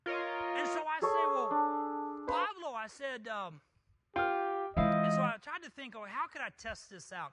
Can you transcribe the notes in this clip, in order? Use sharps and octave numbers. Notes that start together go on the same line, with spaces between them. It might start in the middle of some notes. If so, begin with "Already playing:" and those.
F4 A#4 C#5 D#5
G#4 A4 C#5 C#6
D4
B4 C5 F5
F4 G4 G5 F6
E3 F3 G#3 E4 C5 D#5 F5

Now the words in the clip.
And so I say, well, Pablo, I said, um, and so I tried to think, oh, how could I test this out?